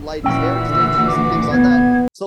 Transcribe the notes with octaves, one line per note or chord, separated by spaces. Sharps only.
A#2 E3 C#4 F#4 G5 E6
D3
D6
B3 G#6